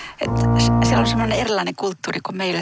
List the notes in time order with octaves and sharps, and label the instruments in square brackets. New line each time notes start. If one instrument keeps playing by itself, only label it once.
[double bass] A#1 [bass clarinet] A#3